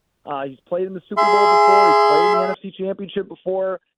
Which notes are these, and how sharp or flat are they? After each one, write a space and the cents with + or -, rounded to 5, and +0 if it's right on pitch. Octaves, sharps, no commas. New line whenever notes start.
G#4 +0 E5 +20 C6 -20